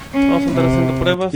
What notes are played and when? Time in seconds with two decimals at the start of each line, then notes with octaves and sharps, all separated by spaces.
0.14 C#4
0.53 C3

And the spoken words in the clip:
Vamos a andar haciendo pruebas.